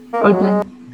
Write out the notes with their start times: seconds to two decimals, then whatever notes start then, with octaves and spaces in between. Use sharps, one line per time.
0.13 A#3
0.22 G#3
0.33 F#3
0.42 G#3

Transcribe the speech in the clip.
Allplan.